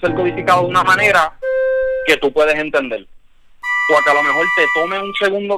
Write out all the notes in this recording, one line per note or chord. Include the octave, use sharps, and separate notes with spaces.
A#2 D#3 E3 C#4 E4
D#4
C3
A#2 C#5 G5
C5
B5 D6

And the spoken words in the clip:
ser codificado de una manera que tú puedes entender. O a que a lo mejor te tome un segundo